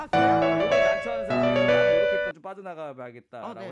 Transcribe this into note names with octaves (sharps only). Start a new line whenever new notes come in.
A2 E3 D5 F#5
C#5 E5
D5
C#5 E5
B2 E5
D5
C#5
B4 D5